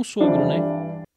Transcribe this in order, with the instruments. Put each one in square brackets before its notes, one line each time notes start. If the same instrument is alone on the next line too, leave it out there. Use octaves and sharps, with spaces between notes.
[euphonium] F2 [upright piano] E3 G3 D4
[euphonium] G2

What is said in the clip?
o sogro, né?